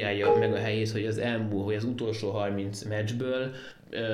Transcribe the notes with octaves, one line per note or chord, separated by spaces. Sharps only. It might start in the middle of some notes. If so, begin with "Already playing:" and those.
G#4 A#4 G#5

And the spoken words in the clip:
állja meg a helyét, hogy az elmúlt, hogy az utolsó 30 meccsből